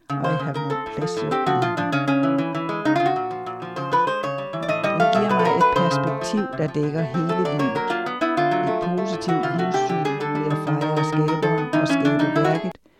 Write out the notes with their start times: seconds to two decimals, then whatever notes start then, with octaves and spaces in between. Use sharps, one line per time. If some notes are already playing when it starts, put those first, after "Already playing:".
0.10 C#3
0.24 A#3 C5
0.39 C#3
0.54 C#3 A#4
0.70 C4 A4
0.86 A2
1.01 F3
1.17 A2
1.31 C4 G4
1.46 F3 F#4
1.62 F3 F4
1.77 F3 D4
1.92 C#3 C#4
2.08 C#3 C#4
2.23 E3
2.38 E3
2.55 E3
2.69 G#3
2.85 C#3 D#4
2.96 C#3 F4
3.06 F#4
3.16 A#2
3.31 F3
3.46 A#2
3.62 F3
3.76 C#3 C5
3.92 F3 B4
4.07 G#3 C5
4.23 C#3 C#5
4.38 G3
4.53 E3
4.63 D5
4.68 A2 D#5
4.84 G3 D#5
5.00 A3 F5
5.15 B2 E5
5.29 B2 B4
5.39 A4
5.45 F#3 A#4
5.60 A3 B4
5.76 C#3 C5
5.91 C#3
6.07 A3
6.21 F3
6.37 C4
6.53 C3
6.68 F3
6.83 B2
6.98 A3
7.14 C4
7.29 A3 A4
7.45 F#3 D5
7.59 A#3 C#5
7.75 F#3 A#4
7.90 A#3 F4
8.06 B3
8.21 B3 E4
8.37 D3 F4
8.51 F#3
8.67 A3
8.82 F3
8.97 A3
9.13 A2
9.28 E3 F#4
9.43 C3 F4
9.59 A3 F#4
9.74 C3 G4
9.89 D3 G4
10.05 G3 G#4
10.20 D3 A4
10.35 G3
10.50 D#3
10.67 D#3
10.81 D#3 A#4
10.96 D#3 A#4
11.12 D#3
11.28 D#3 A#4
11.42 D#3 A4
11.58 B3
11.73 E3 D#4
11.89 E3 C#4
12.05 E3 D4
12.19 G3 D#4
12.35 E3 E4
12.45 F#4
12.51 A3 G#4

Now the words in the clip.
I have no pleasure in them. Den giver mig et perspektiv, der dækker hele livet. Et positivt livssyn ved at fejre skaberen og skaber værket